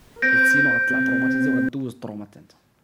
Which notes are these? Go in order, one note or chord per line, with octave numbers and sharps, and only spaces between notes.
A#4
C4 C5 G6 A#6 D7
C3 C4